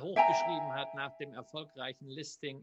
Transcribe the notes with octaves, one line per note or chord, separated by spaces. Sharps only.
E5 G5 G#5 A#5